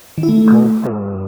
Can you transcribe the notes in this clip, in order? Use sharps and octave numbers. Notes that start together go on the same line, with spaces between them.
D#3
E4
A3